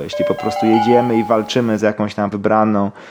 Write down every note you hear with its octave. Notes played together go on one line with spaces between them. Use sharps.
D5
F#5
G5
G5
G#5